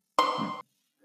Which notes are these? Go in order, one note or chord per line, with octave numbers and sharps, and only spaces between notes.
C6